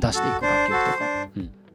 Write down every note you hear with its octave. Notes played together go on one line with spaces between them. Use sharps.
F#4 A4
D4 C5
F#4 A4
D4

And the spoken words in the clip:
出していく楽曲とか、うん。